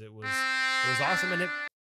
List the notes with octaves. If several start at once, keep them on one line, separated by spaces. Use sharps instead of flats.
C4
D4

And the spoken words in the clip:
It was it was awesome, and it